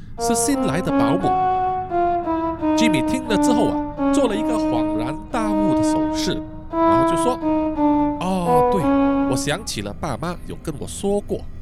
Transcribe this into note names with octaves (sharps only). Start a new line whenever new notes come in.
A#3
C4
C#4
F#4
F4
E4
D#4
D4
C#4
D#4
D#4
E4
D#4
D4
B3
C#4